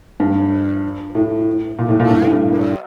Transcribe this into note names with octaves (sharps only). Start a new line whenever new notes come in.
G2
A2
A#2
A2
A#2
G2
A2
G2